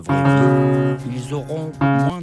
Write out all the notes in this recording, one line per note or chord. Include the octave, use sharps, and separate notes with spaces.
C#3
C#3
B2
C#3